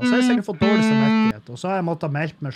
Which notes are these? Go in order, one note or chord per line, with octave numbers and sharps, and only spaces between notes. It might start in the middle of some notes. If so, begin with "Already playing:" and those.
Already playing: B3
A3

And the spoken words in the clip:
Og så har jeg sikkert fått dårlig samvittighet, og så har jeg måttet meldt meg